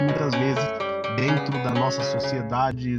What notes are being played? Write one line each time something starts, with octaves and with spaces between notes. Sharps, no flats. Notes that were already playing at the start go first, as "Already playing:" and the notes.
Already playing: C#4
B2
B2 C#4
A3
G3
G3
C#3 C#4
B3
C#3 B3
F#3 C#4
C#3
C#3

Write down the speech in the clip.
muitas vezes dentro da nossa sociedade,